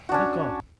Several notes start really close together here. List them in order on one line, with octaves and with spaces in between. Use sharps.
F#4 D4 C#4